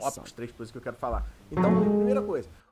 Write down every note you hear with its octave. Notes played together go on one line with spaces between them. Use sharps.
F#3
A3
G#3